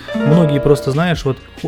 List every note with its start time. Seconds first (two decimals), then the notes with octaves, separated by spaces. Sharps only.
0.08 D5
0.14 A3
0.20 A#4
0.26 G#4
0.32 E4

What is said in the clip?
многие просто, знаешь, вот,